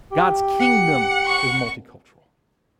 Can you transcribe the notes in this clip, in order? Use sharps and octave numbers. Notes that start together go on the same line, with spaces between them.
G4
F#5
C#6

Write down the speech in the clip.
God's kingdom is multicultural.